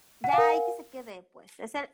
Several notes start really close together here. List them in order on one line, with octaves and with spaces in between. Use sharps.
F#5 G#5 F5 A#4